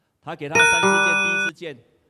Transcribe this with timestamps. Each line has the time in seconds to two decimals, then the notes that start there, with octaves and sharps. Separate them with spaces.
0.55 A#4 F#6 D#7
0.83 G3